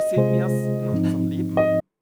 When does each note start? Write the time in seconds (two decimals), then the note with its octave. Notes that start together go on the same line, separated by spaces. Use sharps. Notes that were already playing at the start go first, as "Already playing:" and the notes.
Already playing: D#5
0.16 C3 G#3 F4 G#4 C5
0.92 G#2 F3 C4 D#4
1.57 D#5